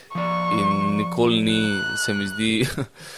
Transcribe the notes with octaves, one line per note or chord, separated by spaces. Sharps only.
F3 D5 C#6
F#6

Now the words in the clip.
In nikoli ni, se mi zdi,